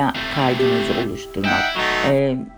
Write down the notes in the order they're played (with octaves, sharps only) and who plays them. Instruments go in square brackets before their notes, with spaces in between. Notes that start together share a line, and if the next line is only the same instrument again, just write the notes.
[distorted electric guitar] C3 A3
[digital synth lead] G4
[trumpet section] D#4 F#5 G5 [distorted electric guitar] E4 [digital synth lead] D7
[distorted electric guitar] F#3 B3 [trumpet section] A3 D#4 F#4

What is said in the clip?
kaydınızı oluşturmak. E,